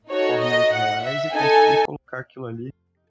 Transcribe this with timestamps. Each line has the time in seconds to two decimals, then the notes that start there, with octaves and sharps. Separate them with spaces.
0.11 D#4 F#4 A4 C#5
0.42 D#5
0.72 F#5
1.03 E5
1.34 D#4 A4 G#5